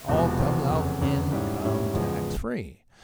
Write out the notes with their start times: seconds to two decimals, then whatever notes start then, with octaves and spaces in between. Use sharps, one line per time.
0.09 E1 E2 C3 F3
0.39 E1 E2 C3 F3
0.70 F1 E2 C#3
1.01 F1 E2 C#3
1.32 G#2 G3 C#4 E4 G4
1.63 G#2 G3 C#4 E4 G4
1.94 E2 C#3 F3 G#3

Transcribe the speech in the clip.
all comes out income tax free.